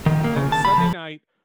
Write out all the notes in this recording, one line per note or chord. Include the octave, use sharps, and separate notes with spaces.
D#3
A#3
C#3
A5
B5
F3